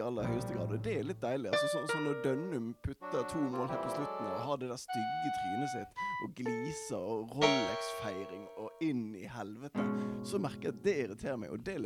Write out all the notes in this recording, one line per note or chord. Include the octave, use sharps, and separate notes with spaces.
B1 A#2 F3 G3
A2
D5
A#4
F#3 D4 F#4
A#3 C4 F4
A#2 E3 G3 C4 E4 G4
F#3 G#3 A4 D5
F#5
B5
A4
A#4 C#5 E5 G5
G#2 B2 G#3 C#4